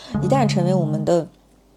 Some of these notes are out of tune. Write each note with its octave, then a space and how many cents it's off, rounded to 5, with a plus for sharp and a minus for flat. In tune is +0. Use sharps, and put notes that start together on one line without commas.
D3 -40 G#3 +0